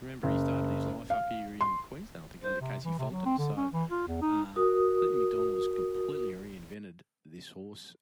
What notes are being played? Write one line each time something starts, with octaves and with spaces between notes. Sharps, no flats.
F#1
F5
C6
C5
C3
E3
C3
F#3
C4
D3
C#4
E3
F4
E2
D#4
F#4 A#4 D#6